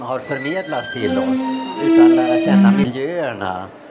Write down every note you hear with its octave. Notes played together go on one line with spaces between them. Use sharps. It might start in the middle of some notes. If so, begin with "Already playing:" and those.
B6
G6
C4
A#5
E4
D#5
G3